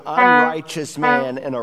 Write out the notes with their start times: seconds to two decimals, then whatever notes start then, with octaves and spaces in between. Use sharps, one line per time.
0.17 B3
1.03 B3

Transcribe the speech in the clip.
unrighteous man in a